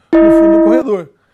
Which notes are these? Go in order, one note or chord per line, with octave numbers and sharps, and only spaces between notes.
E4 D#5